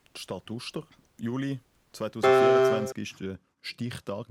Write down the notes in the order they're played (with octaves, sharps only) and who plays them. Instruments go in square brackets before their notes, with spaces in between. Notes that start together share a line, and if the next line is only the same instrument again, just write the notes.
[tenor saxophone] C3 [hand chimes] G4 E6